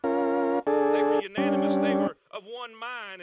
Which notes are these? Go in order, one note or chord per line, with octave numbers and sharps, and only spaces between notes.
C#4 F4 A#4
D4 G#4 A4
G3 C#4 D4